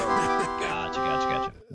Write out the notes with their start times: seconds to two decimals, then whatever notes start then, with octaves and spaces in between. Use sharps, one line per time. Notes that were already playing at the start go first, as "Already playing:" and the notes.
Already playing: B3 E4 G4
0.10 C6
0.16 B5
0.29 D6
0.42 B3 E4 G4 C6
0.94 C4 G4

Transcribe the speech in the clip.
um, gotcha, gotcha, gotcha.